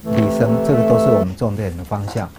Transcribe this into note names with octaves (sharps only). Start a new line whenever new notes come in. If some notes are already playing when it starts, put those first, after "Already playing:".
C3 E3 A3
C3 E3 A3